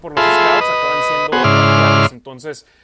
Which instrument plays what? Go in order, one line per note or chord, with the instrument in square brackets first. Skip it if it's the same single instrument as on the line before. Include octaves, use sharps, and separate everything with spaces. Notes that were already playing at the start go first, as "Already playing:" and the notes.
[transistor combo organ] F4 G#4 A4 E5 B5 C6
B4 D#5
B3 F#4 G#4 C5
G#2 C#3 E4 D5 C6 F6